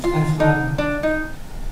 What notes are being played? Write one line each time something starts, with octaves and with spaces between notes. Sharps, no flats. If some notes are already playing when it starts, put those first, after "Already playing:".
F4
D#4
D4
D#4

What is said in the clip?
Eine Frage.